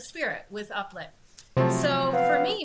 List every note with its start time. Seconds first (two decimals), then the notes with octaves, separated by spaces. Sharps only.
1.57 C3 F3 F#3 A3 C4
2.13 B3 F5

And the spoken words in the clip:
spirit with Uplit. So for me,